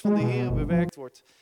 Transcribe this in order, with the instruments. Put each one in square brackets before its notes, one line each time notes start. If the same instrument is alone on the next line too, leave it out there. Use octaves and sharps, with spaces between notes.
[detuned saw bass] G#3
B2
G1
F3